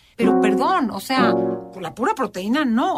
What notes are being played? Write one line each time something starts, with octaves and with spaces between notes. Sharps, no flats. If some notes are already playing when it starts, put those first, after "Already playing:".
F#3 C4 F#4
A#2 F#3 C#4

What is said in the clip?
Pero perdón, o sea, por la pura proteína no.